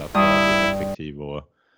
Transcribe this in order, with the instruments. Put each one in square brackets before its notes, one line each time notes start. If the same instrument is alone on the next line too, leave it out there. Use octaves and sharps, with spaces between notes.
[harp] G2 D#6 [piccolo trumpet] E4